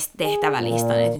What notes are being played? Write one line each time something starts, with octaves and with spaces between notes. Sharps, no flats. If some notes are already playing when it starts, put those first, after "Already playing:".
G#4
A#2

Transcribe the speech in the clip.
tehtävälistan, että